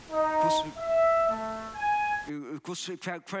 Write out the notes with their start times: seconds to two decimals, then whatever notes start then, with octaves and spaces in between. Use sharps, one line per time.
0.11 D#4
0.77 E5
1.29 A3
1.73 G#5